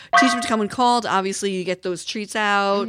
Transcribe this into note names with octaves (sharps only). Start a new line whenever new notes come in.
F5 C#6 D#6 G6 B6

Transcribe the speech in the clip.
Teach him to come when called. Obviously, you get those treats out.